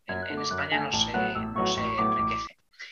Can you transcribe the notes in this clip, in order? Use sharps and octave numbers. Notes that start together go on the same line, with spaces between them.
F#2 G#6
F#6
D3 A3
D6
F#2 F#6
D3 A3 G#5
A1 A5
A2 F#3 B3 F#4 F#6
A1 E6
A2 F#3 B3 F#4 C#6
A1 C#6
A2 F#3 B3 F#4 D6
A1 D6